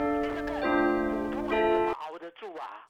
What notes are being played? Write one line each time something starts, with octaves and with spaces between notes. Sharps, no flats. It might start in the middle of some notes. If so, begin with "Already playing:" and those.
Already playing: D4 A4 D5 F5
A3 D4 F4 C5 G5
F4 A4 E5 A5